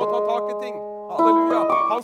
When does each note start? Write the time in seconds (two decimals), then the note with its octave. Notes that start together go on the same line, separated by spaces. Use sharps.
0.01 G#3
1.19 E4
1.50 D#5
1.69 C#6 D6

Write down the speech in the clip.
å ta tak i ting. Halleluja. Han